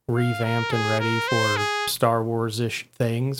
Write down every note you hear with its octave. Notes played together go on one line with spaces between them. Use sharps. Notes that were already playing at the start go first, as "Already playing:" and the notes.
F5
A#4
G#4
A#4
C5
G#4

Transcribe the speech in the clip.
revamped and ready for Star Wars ish things.